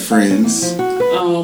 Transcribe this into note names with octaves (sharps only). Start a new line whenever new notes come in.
F5
C#4
E2
F3
F#4
B4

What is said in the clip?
friends. Oh,